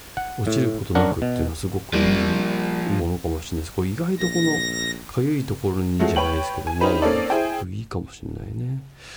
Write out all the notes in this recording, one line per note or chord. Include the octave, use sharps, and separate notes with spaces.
F#5
A2
F#2 F#3 D4 A#4 F#5
B2
F3 G3 A#3
A#1 A#6
F3 F#3 G#3 A3
B4 C#5 G5 F#7
G#5
C#4 D#4 G4 B4 C5
A#3 C4 C#4 D#4 A4 D5
E4 G#4 C5 G5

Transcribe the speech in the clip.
落ちることなくっていうのはすごくいいものかもしれないです。これ意外とこのかゆいところにじゃないですけどもすごくいいかもしれないね。